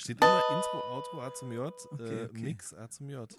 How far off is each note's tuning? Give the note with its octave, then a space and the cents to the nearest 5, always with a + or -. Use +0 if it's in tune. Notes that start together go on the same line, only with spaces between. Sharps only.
B4 +0 D#5 +0 A5 +10